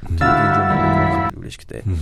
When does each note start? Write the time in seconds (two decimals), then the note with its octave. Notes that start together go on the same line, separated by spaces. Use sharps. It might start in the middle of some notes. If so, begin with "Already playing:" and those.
0.21 G#2 D3 E4 F#4 F5 E6 A6
0.70 A#1 F#2 D#3 G3 E4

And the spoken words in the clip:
という現状には僕はかなり嬉しくて、